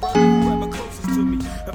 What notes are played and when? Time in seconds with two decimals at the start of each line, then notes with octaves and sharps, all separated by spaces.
0.03 F#5
0.15 F3 A#3 C#4 G#4 G#5
1.04 F#3 C4